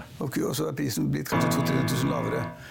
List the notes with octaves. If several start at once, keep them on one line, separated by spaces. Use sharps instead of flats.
A1 B2 E3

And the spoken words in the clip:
Og, og, så er prisen blitt kanskje 200 000 lavere.